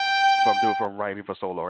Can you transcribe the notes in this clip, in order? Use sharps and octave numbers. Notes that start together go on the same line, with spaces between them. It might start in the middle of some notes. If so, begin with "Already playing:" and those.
Already playing: G5